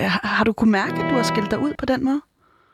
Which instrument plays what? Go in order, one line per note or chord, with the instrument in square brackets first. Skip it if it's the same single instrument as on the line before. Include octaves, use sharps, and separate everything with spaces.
[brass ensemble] B2 E3 F#3 G3 A#3 E4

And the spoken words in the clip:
har du kunne mærke, at du har skilt dig ud på den måde?